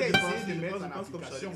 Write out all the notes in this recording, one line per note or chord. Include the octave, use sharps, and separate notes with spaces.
G5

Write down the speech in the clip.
a essayé de mettre en application.